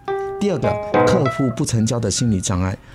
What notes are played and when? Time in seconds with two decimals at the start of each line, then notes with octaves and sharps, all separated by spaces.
0.08 G4
0.64 G#3
0.94 B1 G#2 G#3 B3 C5
1.26 E5